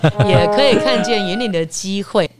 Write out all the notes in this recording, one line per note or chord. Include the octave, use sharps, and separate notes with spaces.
G#3
D#4
F#5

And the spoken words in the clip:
也可以看见云岭的机会。